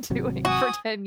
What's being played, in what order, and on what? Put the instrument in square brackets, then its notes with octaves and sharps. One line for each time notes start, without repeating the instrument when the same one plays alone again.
[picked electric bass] G#1 C3 F#3
[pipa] F#4 [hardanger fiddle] G#5 D#6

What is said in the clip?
doing for 10